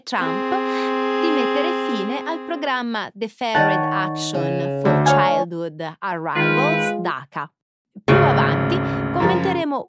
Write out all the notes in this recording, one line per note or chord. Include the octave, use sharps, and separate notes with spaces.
C4 G#4
D#3 C#5 D5 F#5 A5
C#3
D2 A3 C5
C#5 F5 G#5
D#3 G#3 C4 F4 B4
G#1 D2 C#3
F#2 F3 G3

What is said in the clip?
Trump di mettere fine al programma Deferred Action for Childhood Arrivals DACA. Più avanti commenteremo